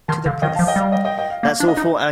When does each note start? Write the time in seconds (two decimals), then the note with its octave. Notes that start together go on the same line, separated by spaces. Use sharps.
0.08 D#3 A5 C6
0.26 D3 F5
0.42 D#3 D#5 G5
0.54 F3 F5 A5
0.67 D#5 G5
0.76 G3 F5
0.92 D#5 G5
1.05 D#5 G5
1.18 D#5 G5
1.30 F5
1.43 A#3 F5
1.60 D4
1.68 D#5
1.77 D#4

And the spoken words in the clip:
to the press. That's all for our